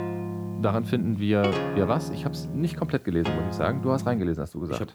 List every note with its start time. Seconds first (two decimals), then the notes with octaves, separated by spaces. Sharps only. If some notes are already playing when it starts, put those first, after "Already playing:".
Already playing: G#2 F3 F4
1.44 F#4
1.52 D#2 C#3 F3 G#4
3.25 G#2 F3 G#4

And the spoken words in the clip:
Daran finden wir, wir was? Ich habe es nicht komplett gelesen, muss ich sagen. Du hast reingelesen, hast du Ich gesagt.